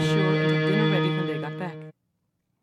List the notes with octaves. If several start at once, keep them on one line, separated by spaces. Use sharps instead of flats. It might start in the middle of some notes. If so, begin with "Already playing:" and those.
Already playing: D#3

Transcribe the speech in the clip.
sure and have dinner ready when they got back.